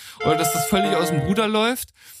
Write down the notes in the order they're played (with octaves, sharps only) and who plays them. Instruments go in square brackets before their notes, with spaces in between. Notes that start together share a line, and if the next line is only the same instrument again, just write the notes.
[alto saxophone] A4 [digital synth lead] F5
[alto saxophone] D#3